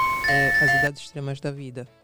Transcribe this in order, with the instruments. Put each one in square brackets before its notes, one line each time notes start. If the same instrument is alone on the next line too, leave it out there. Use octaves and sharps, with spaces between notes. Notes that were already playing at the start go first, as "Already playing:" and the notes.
Already playing: [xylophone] C6 [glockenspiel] C#7
[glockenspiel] A6
[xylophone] F5 [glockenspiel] A#6
[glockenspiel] A6
[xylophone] F5